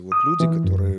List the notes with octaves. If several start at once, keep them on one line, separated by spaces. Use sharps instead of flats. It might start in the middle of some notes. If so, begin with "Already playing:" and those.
D#6
E3
F#2